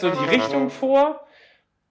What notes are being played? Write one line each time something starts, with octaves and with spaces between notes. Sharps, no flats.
F#3
C4
E3
A2
C#3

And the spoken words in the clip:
so die Richtung vor